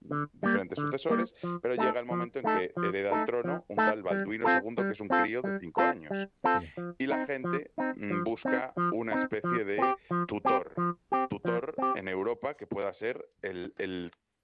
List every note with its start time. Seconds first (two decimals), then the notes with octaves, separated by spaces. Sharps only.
0.11 D3
0.43 G3 A#3
0.77 D3
1.10 G3 A#3
1.43 F3
1.77 A3 D#4 A4
2.11 F3
2.44 A3 D#4 A4
2.77 F3
3.11 A3 D#4 A4
3.44 F3
3.77 A3 D#4 A4
4.11 G3
4.44 C4 F4 A4
4.78 G3
5.10 C4 F4 A4
5.44 G3
5.77 C4 F4 A4
6.11 G3
6.44 C4 F4 A4
6.77 F3
7.10 C4 D#4
7.44 F3
7.78 C4 D#4
8.10 F3
8.45 C4 D#4
8.77 F3
9.11 C4 D#4
9.44 F3
9.78 C4 G4
10.11 F3
10.45 C4 G4
10.77 F3
11.12 C4 G4
11.45 F3
11.78 C4 G4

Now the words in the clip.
diferentes sucesores, pero llega el momento en que hereda el trono un tal Balduino II, que es un crío de cinco años. Y la gente busca una especie de tutor, tutor en Europa que pueda ser el, el